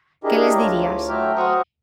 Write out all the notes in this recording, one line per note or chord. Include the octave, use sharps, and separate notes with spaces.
D4 E4 G4 G#4 A#4 D#5
D2 E4 F4 C#5 D6
F#3 A3 E5 G5 A#5 F6
F#4 C5 F#5 A#5 C#6 D#6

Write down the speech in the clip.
¿Qué les dirías?